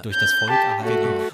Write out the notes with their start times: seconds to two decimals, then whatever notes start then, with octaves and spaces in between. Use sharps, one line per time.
0.13 G6
0.50 G4 A5
0.83 A3 F#4